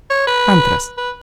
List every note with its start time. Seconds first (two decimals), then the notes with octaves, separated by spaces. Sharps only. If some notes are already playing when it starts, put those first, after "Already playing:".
0.11 C#5
0.27 B4
0.98 B4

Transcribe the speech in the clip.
Antras.